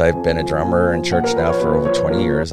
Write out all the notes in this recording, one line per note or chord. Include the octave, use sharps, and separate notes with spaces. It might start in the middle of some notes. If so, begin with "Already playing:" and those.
Already playing: G#5
F2
F3
A#2 G#5
F3
A#2 F#5
A#4
F3 B4
C#5
A#2 B4
B4
F3 C#5
C#5
A#2 A#4